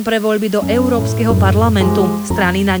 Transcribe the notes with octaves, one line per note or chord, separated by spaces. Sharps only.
F#2
A2
F#2
F3 G#3 G4
F2 A#5